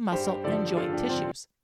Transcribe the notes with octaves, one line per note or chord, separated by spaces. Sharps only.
G2 G4 C5
D3 F3 A4 D5
G2 F4 A4
D4 G4
D4
D3 F3 C4 F4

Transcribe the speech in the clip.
muscle and joint tissues.